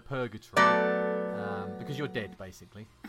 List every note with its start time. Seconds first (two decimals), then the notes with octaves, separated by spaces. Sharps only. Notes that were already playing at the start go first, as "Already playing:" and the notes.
0.56 F#3 A3 B3 A4 D5